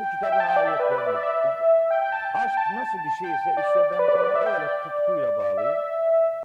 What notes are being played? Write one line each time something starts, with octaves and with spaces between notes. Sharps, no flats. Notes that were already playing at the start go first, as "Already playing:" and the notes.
Already playing: G5
E5
G5
A5
G5
D5
E5
B4
B4
D5
E5
D5
E5
G5
G5
A5
G5
G5
G5
A5
G5
D5
D5
B4
D5
B4
D5
E5
G5
D5
E5